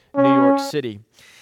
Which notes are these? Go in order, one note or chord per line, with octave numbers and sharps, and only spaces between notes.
C#4